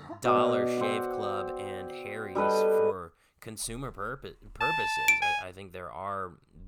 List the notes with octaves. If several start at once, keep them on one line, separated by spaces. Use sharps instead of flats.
B2 D5
C4 F#5
G3 A4 B4 D#5
A5
D7
G#5